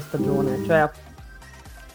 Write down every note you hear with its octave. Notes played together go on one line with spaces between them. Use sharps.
G#2 G3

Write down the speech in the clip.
stagione. Cioè,